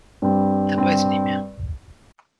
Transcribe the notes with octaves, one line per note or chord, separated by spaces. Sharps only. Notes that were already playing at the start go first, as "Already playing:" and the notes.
G2 G3 C4
G2 G3 C4